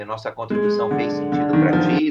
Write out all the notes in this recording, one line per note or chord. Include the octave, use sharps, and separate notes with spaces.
G#3
D3
D3
D#3
F3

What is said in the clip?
a nossa contribuição fez sentido para ti,